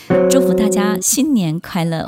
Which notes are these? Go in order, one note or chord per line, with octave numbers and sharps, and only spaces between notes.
F#3 C4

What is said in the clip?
祝福大家新年快乐！